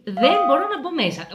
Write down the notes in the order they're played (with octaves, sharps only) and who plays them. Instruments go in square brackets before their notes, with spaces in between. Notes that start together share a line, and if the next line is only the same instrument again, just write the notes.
[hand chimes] F5
D#6
G5
D#6